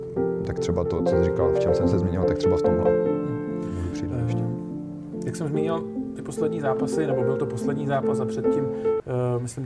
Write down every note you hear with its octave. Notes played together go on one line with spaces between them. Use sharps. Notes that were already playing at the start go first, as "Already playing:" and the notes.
Already playing: C3 F3 A4
F3 C4 G4 A#4
C3 A4
A4
F3 C4
C5
G4 A#4
C3 G4 A#4
D5
A4 C5
F3 C4
D3 A4 C5
A4
F3 A3 A4 C5
A4 C5
D3 A4
F3 A3
D3
F3 A3
D3
F3 A3
A2 G4 A#4
A3 C4
A2 A4
A4
A3 C4
G4 A#4
C5
A2 G4 A#4
A3 C4
A2 A4
A3 C4 A4
A4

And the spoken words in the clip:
tak třeba to, co jsi říkal, v čem jsem se změnil, tak třeba v tomhle. Hmm. Můžu přijít uh, ještě. Jak jsem zmínil, ty poslední zápasy, nebo byl to poslední zápas a předtím, uh, myslím,